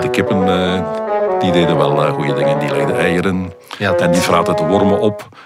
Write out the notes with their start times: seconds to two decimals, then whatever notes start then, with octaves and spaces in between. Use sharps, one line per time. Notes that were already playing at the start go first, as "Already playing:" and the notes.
Already playing: B2
0.26 D3
0.40 B3
0.53 F#3
0.67 A3
1.07 G#3
1.19 G#3
1.27 F#3
1.47 F3
1.61 D3
1.74 C#3
1.87 C#3
2.28 B2
2.41 C#3
2.55 D3
2.68 C#3
2.79 A2
2.88 B2
3.89 F3
4.02 F3
4.15 F#3
4.29 G#3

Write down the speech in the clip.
De kippen, eh, die deden wel eh, goede dingen. Die legden eieren. Ja, En die vraten de wormen op.